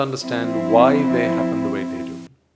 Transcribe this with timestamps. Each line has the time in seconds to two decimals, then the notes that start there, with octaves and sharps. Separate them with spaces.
0.21 F3 C4 E4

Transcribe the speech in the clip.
understand why they happen the way they do.